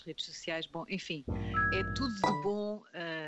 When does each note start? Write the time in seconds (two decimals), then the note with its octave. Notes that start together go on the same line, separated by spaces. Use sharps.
1.28 A1 G2 A#2
1.54 E6 G#6
2.24 D3 B5